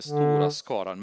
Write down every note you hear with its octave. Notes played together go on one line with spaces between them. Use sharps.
D3